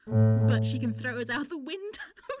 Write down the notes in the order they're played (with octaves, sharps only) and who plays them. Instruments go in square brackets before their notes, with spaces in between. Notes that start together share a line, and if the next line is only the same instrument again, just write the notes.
[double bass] A2